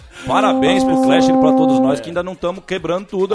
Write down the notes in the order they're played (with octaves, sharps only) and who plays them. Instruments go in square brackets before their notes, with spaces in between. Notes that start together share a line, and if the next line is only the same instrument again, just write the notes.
[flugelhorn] C4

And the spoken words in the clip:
Parabéns As pro pessoas- Clash e pra todos nós que ainda não estamos quebrando tudo